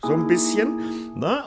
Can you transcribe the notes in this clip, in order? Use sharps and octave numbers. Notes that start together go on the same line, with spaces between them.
A#3 D#4 E4 G#4 G#5 D#6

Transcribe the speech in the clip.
so ein bisschen. Ne?